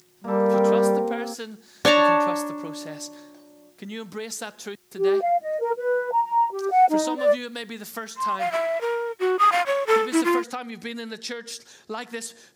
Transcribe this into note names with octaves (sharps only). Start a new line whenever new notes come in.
G3 A#3 A4
C4 G4 A#4
D4 C#5 A5 A#5
G4
F5
D#5
A#4
B4
A#5
A#5
G4
F#5
D#4
D5
C6
F5
E5
A#4
F#4
D#6
F5
C#5
A4
E4
F4